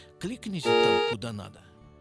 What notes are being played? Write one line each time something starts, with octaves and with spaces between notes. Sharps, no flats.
A#2 G#4 A#4